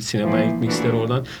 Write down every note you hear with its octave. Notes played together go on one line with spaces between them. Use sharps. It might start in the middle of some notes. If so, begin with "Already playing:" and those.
A#2 E3 F3 A#3
A#2 E3 A3 D4 F#4